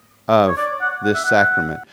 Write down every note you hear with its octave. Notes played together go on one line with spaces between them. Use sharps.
C#5
D5
F#5
F#5
E5
F#5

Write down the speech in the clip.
of this sacrament.